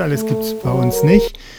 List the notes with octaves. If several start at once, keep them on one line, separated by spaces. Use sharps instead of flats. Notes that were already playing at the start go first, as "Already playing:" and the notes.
A3
F#3
A#4